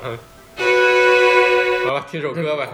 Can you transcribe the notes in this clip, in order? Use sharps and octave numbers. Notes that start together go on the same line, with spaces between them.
F#4 B4 C#5